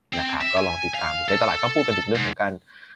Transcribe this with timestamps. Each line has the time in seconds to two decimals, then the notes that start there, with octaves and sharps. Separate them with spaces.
0.13 C4
0.41 E5
0.57 G#5
0.94 F5
1.28 A4
2.16 G#2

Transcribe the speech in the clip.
นะครับก็ลองติดตามดูในตลาดก็พูดกันถึงเรื่องของการ